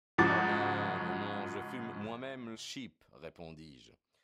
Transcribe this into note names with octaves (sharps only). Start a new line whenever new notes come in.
G#2 C#3 F3 F#4 D6 A6